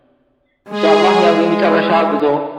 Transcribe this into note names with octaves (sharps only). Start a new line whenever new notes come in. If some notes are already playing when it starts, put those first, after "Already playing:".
G#3 G#4